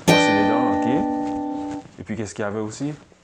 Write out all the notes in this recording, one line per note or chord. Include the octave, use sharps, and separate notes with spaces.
D4 B4 D#5 G5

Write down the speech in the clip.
Brosser les dents, OK. Et puis, qu'est-ce qu'il y avait aussi?